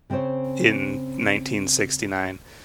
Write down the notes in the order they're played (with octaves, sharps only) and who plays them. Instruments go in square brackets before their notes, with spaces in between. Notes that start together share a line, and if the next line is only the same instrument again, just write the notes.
[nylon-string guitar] C#3 C4 C#4 C5 C#5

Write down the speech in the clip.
in 1969